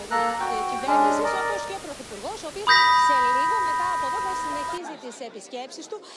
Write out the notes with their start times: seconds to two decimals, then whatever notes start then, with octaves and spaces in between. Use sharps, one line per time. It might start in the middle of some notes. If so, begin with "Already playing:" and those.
0.11 A#3 A4 A#5 F#6
0.40 F#4 G5
0.87 G#3 C#4 D4
1.24 A#4 D5 D#5
2.67 B5 D#6 G6 A#6 B6